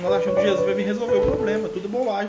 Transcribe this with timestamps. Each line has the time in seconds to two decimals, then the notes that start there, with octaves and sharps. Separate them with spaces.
0.07 B4
0.27 C#5
0.37 D5
0.47 C#5
0.57 B4
1.08 B4
1.19 A4
1.29 B4
1.39 A4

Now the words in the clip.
nós achamos que Jesus vai vir resolver o problema, tudo bobagem